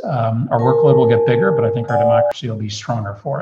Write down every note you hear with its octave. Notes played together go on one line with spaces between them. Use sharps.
A#4 G#5 A5
D5 F#5 G#5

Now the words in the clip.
Um, our workload will get bigger, but I think our democracy will be stronger for